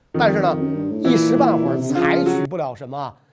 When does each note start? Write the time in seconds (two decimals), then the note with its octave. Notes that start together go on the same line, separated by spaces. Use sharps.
0.14 F2 D#3 D#4
0.45 F2
0.60 F#2
0.75 G2
0.90 A2
1.05 A#2 E3 E4
1.36 A#2
1.65 C3
1.81 C3
1.90 D3
1.95 C#3 F3 F4
2.26 F#3 F#4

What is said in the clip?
但是呢，一时半会儿采取不了什么